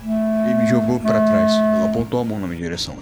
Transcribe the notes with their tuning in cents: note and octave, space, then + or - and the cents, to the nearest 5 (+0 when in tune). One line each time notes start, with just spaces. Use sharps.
A3 -10
A3 -30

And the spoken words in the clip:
e me jogou para trás. Ela apontou a mão na minha direção.